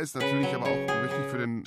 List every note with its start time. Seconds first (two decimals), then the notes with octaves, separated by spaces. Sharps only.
0.20 C#3 B4
0.43 F#3
0.65 C#3 C#5
0.88 F#3 G#4
1.10 C#3 G#4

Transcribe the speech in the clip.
ist natürlich aber auch wichtig für den